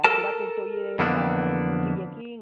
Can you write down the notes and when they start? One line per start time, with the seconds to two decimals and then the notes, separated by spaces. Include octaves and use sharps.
0.04 A4 A#4 A5
0.99 F2 D3 E3 A#3 B3 D4